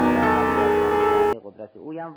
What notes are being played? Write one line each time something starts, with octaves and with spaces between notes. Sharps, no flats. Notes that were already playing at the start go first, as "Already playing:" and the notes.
Already playing: E2 D#3 F#3 B3 D#4 G#5
A4
G#4
G#4
A4
G#4